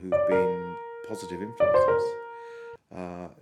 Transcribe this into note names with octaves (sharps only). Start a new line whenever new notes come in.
D5
A#4
D5
C5
A#4